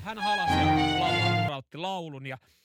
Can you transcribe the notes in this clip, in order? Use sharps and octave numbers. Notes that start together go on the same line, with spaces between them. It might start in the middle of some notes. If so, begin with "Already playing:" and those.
G#5
F2 C3 D#3 G5
F#5
A2 F3 F5